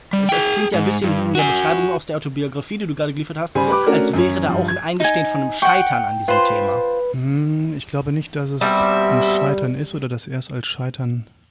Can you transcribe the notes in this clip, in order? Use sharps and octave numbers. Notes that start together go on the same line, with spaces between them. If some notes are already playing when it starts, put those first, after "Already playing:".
G3
G#4 G5
G#2
G2
F#4 G#5
C#3 G3 C5 G#5 B5
G4 B4 B5 D6
A3 C#4 D4 F#4 A#4
F#2 C#5
G2 F3
G#6
D#4 G#5
F#5 G5 C#6
F4 B4 C5
B2 G3 C4 E5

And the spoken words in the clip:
es, es, klingt ja ein bisschen in der Beschreibung aus der Autobiografie, die du gerade geliefert hast, als wäre da auch ein Eingestehen von einem Scheitern an diesem Thema? Hm, ich glaube nicht, dass es ein Scheitern ist oder dass er es als Scheitern